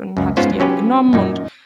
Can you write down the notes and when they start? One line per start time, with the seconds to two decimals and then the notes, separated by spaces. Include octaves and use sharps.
0.17 C#2 F#2
0.37 G#2 B3 C#4 F4 C5
0.60 F#3 C#4 G4 B4
1.13 F#2 A#2 D#4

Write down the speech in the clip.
Und dann hatte ich die halt genommen und